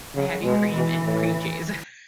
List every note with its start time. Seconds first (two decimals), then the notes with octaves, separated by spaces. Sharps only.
0.15 C#3 F#3
0.45 B2 G#3
0.74 B2 E3
1.05 A2